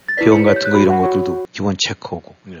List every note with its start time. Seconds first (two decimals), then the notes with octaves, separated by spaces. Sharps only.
0.08 A6
0.17 E4 B4 D5 B6
0.32 C#7
0.46 G4 C#5 B6
0.56 G6
0.65 F#6
0.75 F#4 C#5 B5
0.90 F#5
1.03 F#4 C#5 C#6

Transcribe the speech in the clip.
병 같은 거 이런 것들도 기본 체크하고 네.